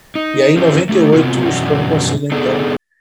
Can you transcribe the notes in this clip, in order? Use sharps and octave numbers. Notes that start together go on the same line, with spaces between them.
D#4
C#4 E4 F4 G4 C5
A3 D4 F#4
C3 B3 C4 F4 F#4
F#2 B2 E3 C#4 D4 F#4
B3 D4 D#4 G#4 A4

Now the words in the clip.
e aí, em 98, o Supremo Conselho, então,